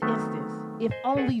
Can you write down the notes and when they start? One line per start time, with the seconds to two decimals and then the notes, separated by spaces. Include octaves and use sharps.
0.02 D#3 F#3 A3 B3 C4
0.91 C5 D#5 G#5
1.17 G#4 A4 B4 D5 F#5 G#5